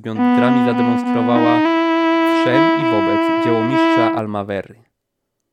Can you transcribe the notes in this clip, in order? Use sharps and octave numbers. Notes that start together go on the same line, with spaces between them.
B3
B3
B3
D#4
E4
E4
E4
E4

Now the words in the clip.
biądrami zademonstrowała wszem i wobec dzieło mistrza Almavery.